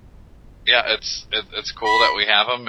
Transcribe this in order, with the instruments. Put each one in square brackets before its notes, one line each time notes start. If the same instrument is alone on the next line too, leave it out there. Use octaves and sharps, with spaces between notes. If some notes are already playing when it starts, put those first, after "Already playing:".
[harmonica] B5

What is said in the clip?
yeah, it's it, it's cool that we have them.